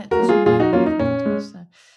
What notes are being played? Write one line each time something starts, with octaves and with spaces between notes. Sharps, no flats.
F#4 A#4
F#3 A#3
F4 G#4
A#2 F4 G#4
D#4 F#4
F#3 A#3 C#4 F4
D#4
A#2 C#4
G#3